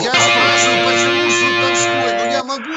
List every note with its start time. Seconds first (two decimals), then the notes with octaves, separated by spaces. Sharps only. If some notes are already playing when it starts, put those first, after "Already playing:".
0.14 F4 D5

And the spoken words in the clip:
Я спрашиваю, почему Шутовской? Ну, я могу